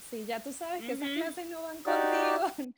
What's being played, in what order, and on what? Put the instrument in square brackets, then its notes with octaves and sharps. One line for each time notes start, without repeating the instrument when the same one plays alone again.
[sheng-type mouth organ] D#4 F#4 G4 D5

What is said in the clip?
Si ya tú sabes que esas clases no van contigo,